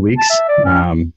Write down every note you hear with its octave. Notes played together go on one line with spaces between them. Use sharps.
A5
E5
D5
C#4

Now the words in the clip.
weeks. Um,